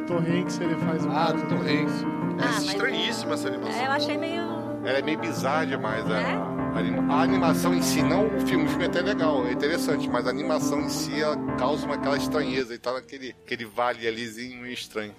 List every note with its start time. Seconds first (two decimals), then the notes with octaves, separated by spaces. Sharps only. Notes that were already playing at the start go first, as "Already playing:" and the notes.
Already playing: A#3 D#4
0.12 F3
0.29 D3
0.46 A#3
0.65 D#4
0.81 F3
0.99 D3
1.16 A#3
1.34 D#4
1.51 F3
1.69 D3
1.86 A#3
2.04 D#4
2.22 F3
2.39 D3
2.57 D4
2.74 G4
2.91 A3
3.09 A#2
3.26 D4
3.44 G4
3.62 A3
3.79 A#2
3.96 D4
4.14 G4
4.31 A3
4.48 A#2
4.66 D4
4.83 G4
5.01 A3
5.18 A#2
5.37 F3
5.53 C4
5.72 C3
5.89 D2
6.06 F3
6.24 C4
6.41 C3
6.58 D2
6.76 F3
6.94 C4
7.11 C3
7.28 D2
7.46 F3
7.63 C4
7.81 C3
7.99 D2
8.16 G3
8.34 C4
8.51 D3
8.68 D#2
8.85 G3
9.03 C4
9.20 D3
9.38 D#2
9.56 G3
9.73 C4
9.91 D3
10.08 D#2
10.25 G3
10.43 C4
10.61 D3
10.78 D#2
10.96 D#3
11.13 A3
11.31 C3
11.48 D2
11.66 D#3
11.83 A3
12.01 C3
12.17 D2
12.35 D#3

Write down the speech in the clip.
Tom Hanks, ele faz o Ah, cara do do Tom trem. Hanks. É Ah, estranhíssima essa animação. É, eu achei meio. Ela é meio bizarra demais. A, Né? a, anima- a animação em si, não o filme. O filme é até legal, é interessante, mas a animação em si ela causa uma, aquela estranheza e tá naquele aquele vale alizinho meio estranho.